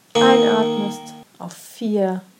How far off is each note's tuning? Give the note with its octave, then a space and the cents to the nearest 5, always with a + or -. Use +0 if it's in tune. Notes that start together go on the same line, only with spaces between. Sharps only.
D#3 +0 A#3 +0 C#6 +0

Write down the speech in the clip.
einatmest, auf vier